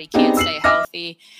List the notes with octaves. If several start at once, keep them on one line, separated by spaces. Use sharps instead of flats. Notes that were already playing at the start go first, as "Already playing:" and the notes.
B3 C4 D4 D#4 G4 G#4
E6 C7 F#7
D#5 E5 D6 F6 A#6